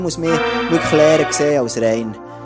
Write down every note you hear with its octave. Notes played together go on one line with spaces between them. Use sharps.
A#3 B3 A#4 D6 E6 G6
C#5 D#5 F#5 D6
F#4